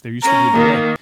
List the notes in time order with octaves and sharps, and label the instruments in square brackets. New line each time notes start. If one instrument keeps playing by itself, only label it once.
[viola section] C#4 [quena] A#5
[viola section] D#3 A#3